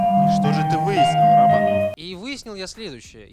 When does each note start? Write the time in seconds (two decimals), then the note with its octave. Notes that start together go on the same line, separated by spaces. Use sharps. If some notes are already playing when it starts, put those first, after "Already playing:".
Already playing: G3 F5
0.17 D#3
0.44 D#3 G5
0.70 D#3
0.96 D#3 F5
1.23 G#3
1.49 G2 D#5
1.67 D#5